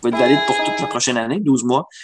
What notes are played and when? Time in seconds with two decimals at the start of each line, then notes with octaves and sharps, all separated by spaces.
0.13 E4 G#4
0.36 E4
0.59 D#4